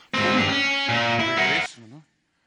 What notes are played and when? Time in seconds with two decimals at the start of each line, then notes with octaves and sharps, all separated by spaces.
0.14 G#2 C4
0.38 D4 G4
0.49 C#4
0.89 A#2
1.20 E4
1.38 A#4 F#5